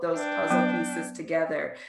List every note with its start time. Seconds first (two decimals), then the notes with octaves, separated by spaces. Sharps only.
0.15 D4 G5
0.51 F#3 B3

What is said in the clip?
those puzzle pieces together.